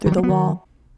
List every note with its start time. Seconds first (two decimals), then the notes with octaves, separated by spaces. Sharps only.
0.06 D#3
0.12 F#3
0.18 A#3
0.23 B3
0.29 D#3